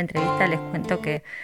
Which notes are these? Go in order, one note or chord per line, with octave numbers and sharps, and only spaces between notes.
D3 C4 F4
A3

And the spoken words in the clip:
entrevista, les cuento que